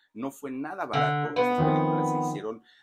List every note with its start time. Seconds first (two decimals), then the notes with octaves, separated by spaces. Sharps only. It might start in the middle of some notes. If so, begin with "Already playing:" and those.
0.93 D3
1.36 B3
1.58 D#3 F3 C4